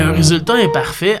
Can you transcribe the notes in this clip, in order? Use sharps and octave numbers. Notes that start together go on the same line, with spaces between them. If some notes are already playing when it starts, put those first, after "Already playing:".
Already playing: F2 D#3
A#4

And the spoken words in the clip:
un résultat imparfait